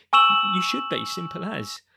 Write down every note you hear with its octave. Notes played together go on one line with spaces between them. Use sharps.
G#5 C#6 E6 E7 F#7